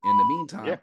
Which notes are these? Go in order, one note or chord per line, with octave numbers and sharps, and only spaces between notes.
B5